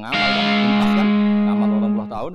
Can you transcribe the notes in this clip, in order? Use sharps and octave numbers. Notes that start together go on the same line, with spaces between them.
G#3 F5